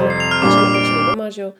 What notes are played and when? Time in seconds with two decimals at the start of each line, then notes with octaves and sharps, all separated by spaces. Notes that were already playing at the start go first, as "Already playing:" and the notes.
Already playing: F2 C3 G3 C4
0.10 C7
0.20 F7
0.31 F6
0.42 A#2 G3 D4 D6
0.58 F6
0.75 D7